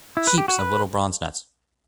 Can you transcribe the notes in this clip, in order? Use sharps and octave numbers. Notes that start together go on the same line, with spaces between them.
E4
B4
G4
F#4
B4